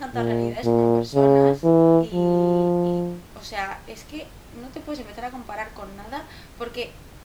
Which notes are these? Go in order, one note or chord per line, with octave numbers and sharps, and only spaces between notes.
A#2
A#2
C#3
E3
F3